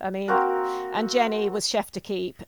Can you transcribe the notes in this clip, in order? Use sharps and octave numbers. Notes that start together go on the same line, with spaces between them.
A#3 C4 F#4 A#4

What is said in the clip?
I mean and jenny was chef d'equipe.